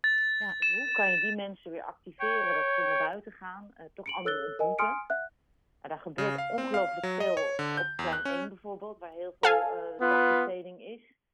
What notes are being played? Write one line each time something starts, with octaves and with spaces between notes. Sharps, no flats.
A6
E7
C#5 G5
C#7 D7 F#7
A4 C#5 E6 F#6 A6 G7
A#4 D#5 G#5
G#5 C6 D#6 F6 C#7 D7
E5 F#5 F#6
C#3
F5
C4
F5
F#3
D#5
C#5
D3
G6
E2
F#6
C#4
A4 F5 G#5
B3 F4 B4